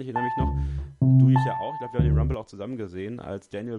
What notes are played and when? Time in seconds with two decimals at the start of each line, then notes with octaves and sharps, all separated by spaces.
0.16 A5
0.40 C#2
1.02 C3
1.36 A5
1.99 D2